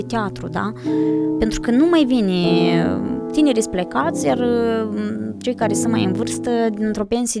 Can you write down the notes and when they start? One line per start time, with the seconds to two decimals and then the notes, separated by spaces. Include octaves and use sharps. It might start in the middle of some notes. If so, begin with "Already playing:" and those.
Already playing: B2 C4
0.84 D#3 A3 D#4 A4
2.43 E3 B3 E4 A4
4.01 G2 E3 G3 C4
5.61 A2 E3 B3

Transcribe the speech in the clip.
teatru, da? Pentru că nu mai vine, tinerii sunt plecați, iar uh, cei care sunt mai în vârstă, dintr-o pensie